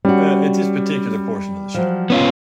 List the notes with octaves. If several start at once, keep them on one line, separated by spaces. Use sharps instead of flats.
G3 C#4 F#4
F3 F#3
B3 C#4 F4